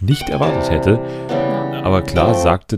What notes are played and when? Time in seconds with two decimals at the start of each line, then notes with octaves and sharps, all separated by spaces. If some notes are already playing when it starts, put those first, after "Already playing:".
0.11 F#5
0.21 G5
0.32 G#5
0.42 C3 E3 G3 A5
1.29 C#3 E3 G3 B3
2.16 F3 A3 C4 G5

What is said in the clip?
nicht erwartet hätte. Ja. Aber klar sagte